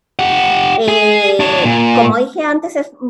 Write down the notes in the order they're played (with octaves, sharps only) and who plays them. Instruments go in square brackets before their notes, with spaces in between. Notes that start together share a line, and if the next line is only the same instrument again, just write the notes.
[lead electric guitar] G4 F#5
G#4
D4 C#5
A#2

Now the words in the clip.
Eh, como dije antes, es